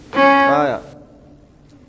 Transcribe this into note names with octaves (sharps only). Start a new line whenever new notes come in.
C#4